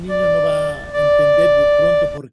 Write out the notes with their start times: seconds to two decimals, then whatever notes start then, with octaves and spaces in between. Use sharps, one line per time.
0.09 D5
0.93 D5